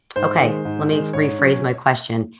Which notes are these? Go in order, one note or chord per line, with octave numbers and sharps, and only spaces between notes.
G#2 C5
D#3 G#3
G#2
D#3 G#3
G#2 C#5
F#3 C#4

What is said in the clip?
okay let me rephrase my question.